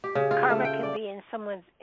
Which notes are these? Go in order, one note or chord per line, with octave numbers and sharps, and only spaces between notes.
G4
C#3
F4
A3
G5
D5